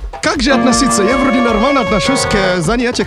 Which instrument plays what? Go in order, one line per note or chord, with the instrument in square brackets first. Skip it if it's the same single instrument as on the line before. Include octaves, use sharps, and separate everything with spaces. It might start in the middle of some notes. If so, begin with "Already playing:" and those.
[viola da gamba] A#3 [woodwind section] F4 D5
[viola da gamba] C#5
[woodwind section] C3 D#3 B3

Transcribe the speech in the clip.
как же относиться? Я вроде нормально отношусь к э, занятию,